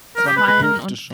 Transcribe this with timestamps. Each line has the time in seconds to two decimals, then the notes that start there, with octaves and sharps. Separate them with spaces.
0.16 A#4
0.26 G4
0.37 B4
0.47 B4
0.63 A#4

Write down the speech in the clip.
Fallen und Show.